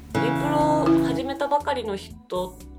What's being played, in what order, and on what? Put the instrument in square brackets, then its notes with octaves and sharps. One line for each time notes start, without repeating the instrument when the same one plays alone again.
[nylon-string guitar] C#3 E3
[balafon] E4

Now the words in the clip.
インプロを始めたばかりの人